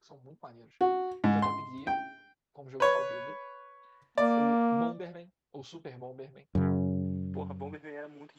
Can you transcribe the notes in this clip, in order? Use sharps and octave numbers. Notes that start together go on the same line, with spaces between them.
F#4
G#2
C6
G5
B4 C#5
A#3 D5
F#2 C#3